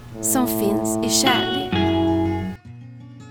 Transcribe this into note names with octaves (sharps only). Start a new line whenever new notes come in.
A2
F#4
F#2 E4 G#4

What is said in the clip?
som finns i kärlek.